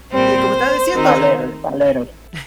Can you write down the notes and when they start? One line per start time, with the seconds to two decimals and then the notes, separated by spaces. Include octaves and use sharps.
0.13 A#2 G3 C4 C5
0.93 D#3 C4 D#4